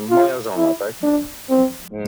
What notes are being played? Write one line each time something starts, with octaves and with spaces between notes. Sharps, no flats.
F4
E4
D4
C4